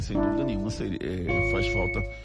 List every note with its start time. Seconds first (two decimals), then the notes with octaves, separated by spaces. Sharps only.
0.15 D4 E4
1.27 G#1 F4 C#5 C#7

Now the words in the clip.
Sem dúvida nenhuma. Seria, é, faz falta